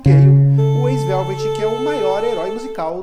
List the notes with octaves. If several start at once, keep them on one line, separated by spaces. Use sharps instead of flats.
C#3
A4